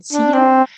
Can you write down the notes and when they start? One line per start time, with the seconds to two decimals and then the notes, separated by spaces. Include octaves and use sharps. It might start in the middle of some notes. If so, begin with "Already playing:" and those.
0.13 D4
0.33 C4